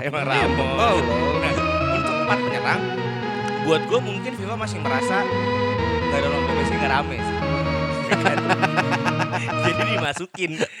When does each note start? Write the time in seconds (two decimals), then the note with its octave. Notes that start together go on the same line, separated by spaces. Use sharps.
0.17 C#3
0.40 E2 A#3 A#4
0.64 E2
0.79 G#4
0.87 E2 A#3 A#4
1.02 A#4
1.10 E2 B3 B4
1.34 E2 C#4 C#5
1.57 E2 D#4 D#5
1.81 C#3 E4 E5
2.04 A#3 D#4 D#5
2.27 B2 B3 B4
2.51 B2 G#3 G#4
2.74 B2 F#3 F#4
2.97 A#3 A#4
3.06 G#4
3.15 F#4
3.21 B2 G#3 G#4
3.44 B2
3.68 B2
3.91 F#3
4.14 A#3
4.38 G#2
4.61 G#2
4.85 A#3 B3 B4
5.08 F#3
5.27 A#4
5.31 G#2 B3 B4
5.54 G#2
5.78 E2 A#3 A#4
6.01 E2 B3 B4
6.14 C#5
6.25 E2 B3 B4
6.48 G#3 A#3 A#4
6.72 E2 G#3 G#4
6.95 E2
7.18 E2 G#3 G#4
7.42 D#3 C#4 C#5
7.65 A#3 C#4 C#5
7.89 A#3
8.11 A#2 E3 E4
8.35 A#3
8.53 C#4
8.59 D#3 A#3 D#4
8.81 A#2 C#3 C#4
9.00 C#4
9.05 A#2 D#3 D#4
9.29 A#2
9.52 A#2 D#4 D#5
9.75 A#2
9.89 E5